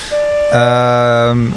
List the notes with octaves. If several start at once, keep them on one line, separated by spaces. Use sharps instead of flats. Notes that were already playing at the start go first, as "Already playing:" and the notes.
D5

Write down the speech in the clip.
Uh,